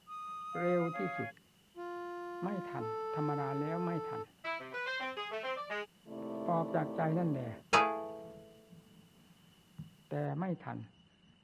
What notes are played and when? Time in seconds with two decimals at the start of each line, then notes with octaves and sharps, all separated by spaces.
0.08 D#6
0.53 F5
0.92 C#5 F5 G#5
1.77 F4
2.80 A4
4.45 E4
4.59 C3
4.73 B4
4.87 C5
5.00 C4
5.17 G#4
5.31 A3
5.43 C4
5.57 D5
5.70 G#3
6.07 D#2 C3 A3 E4 D5
7.73 A3 E4 G#4 B4 F5 G#5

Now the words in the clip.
เร็วที่สุดไม่ทันธรรมดาแล้วไม่ทันออกจากใจนั่นแหละแต่ไม่ทัน